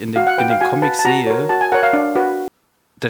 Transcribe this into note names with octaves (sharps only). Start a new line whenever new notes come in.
F#4 F5
F#5
B4 G5
F5
F#4 G#5
B4 A5
A5
F#4 A#5
A#4 C#5
F#4 A5
G#5
A#4 C#5 F#5
F5
D4
F#4 B4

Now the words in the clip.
in, dem, in den Comics sehe, da